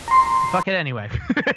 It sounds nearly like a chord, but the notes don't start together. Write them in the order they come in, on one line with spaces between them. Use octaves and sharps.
A#5 C6 C7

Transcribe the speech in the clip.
fuck it anyway.